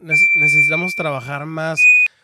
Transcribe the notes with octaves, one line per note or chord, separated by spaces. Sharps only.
D7
D#7